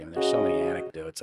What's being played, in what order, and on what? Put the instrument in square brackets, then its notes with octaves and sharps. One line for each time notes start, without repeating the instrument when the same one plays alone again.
[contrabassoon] C#3 [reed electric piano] F#4 [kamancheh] D#5